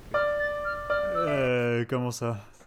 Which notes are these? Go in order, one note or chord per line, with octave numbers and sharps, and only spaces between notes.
D5 F6
A6
F6
D5 F6
E6
E5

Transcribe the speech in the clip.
que. Euh, comment ça?